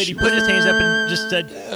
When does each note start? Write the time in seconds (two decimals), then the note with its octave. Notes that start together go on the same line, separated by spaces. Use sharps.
0.19 A3 G6